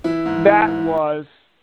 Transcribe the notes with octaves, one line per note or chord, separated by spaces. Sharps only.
E3 E4
G#2
E3
G#2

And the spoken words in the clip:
that was